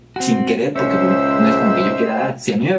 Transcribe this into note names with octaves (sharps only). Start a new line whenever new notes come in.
C4 F#4
C#2 G#3 C#4 C5 E5 E6